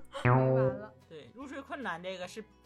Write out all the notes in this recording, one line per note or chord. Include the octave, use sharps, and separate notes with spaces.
B2
C3